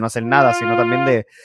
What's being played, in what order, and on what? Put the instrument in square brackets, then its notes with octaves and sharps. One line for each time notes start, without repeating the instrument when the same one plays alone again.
[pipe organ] F4